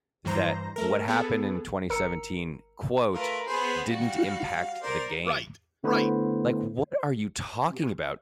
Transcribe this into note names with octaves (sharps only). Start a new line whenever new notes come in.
G2 E3 C5 A#5
A3 A#4
B3 G#4 A4
G1 A#4 A#5 E6 C#7
A3 F4 A#4 B4
B3 G#4 B4 C5
G3 F#4 F5
A#4 C5 D5
D3 A3 B3 E4 B4 C5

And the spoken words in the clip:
that what happened in 2017, quote, didn't impact the game. Right. Right. Like, what are you talking about?